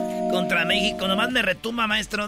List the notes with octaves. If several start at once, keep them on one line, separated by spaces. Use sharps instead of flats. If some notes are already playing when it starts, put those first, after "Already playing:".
Already playing: F#3 A#3 D#4 F#4 D#5 F5
D#4
F#4
A#3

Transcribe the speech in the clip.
contra México. Nomás me retumba, maestro.